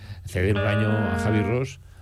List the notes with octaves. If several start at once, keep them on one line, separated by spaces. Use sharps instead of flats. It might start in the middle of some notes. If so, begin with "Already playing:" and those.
G#3 D5
A#3